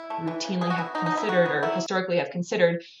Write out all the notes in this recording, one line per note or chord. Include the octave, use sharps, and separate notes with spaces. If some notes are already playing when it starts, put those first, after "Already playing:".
Already playing: E4
A3
E3
C#3
B2 G#4
F#4
B3 E4
F#3 D#4
D#4
B2
E4
D#3 F#4
B3
F#3 E4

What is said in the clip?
routinely have considered or historically have considered